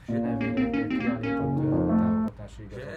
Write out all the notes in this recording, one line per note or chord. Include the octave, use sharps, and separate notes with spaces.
A#2
C#4
D#2 A#3
A#3 C4
D#3 C#4
D#2 C4
A#3
D#2 C4
A#3 C#4
F#1
D#3
F2
A3